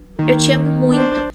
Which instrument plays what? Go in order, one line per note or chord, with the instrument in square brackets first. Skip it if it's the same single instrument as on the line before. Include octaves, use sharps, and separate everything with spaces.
[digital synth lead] D#3 [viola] A#3
[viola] D4 C5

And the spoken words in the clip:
Eu te amo muito.